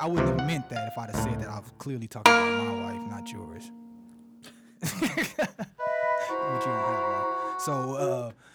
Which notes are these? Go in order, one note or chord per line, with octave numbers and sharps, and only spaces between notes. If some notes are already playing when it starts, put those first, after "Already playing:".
C#2 C3 E3 F3
F#5
F5
C#2 A2
A#3 A#4
B4 D#5 E5 B5
E4 F#4 C5 A#5
F#4 C#5 F5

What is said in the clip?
I wouldn't have meant that if I'd have said that. I was clearly talking about my wife, not yours. But you don't have one. So uh,